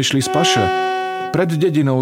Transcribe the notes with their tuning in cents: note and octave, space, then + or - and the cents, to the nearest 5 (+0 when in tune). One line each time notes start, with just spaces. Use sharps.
F#4 +25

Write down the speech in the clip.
išli z paše, pred dedinou